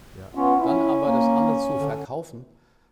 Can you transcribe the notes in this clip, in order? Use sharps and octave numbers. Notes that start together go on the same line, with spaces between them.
B3 C#4 F4
C#4 E4
A#3
D3